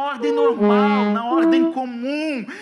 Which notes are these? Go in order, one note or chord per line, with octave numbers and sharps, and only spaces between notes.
A#4
G#3
E4